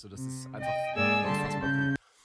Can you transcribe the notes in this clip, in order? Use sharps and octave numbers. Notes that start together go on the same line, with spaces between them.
C3
D#5 G5
G#2 A#3 G#4 D5 G#5 E6
D3 G3 A5 C6
C#3 G6